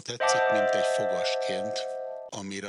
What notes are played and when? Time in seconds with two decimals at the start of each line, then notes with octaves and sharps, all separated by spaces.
0.20 C5 D#5 E5 F#5 A5 D6